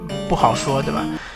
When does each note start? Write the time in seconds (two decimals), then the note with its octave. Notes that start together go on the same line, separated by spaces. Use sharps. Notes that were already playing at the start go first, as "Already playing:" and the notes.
Already playing: A3
0.10 C#3 G3
0.39 D#2 G3
0.54 G#3
0.68 F3 A3
0.83 A3
0.97 D#3 A#3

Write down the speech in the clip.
不好说，对吧？